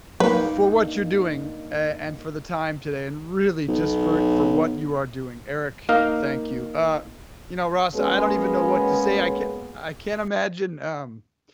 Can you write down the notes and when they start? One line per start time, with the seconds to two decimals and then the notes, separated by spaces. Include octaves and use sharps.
0.20 G2 F#3 A#3 D#4 B4
3.68 B1
5.89 A#3 D#4 A#4 F5
7.95 G#3 A#3 B3 C#4 F#4 G#4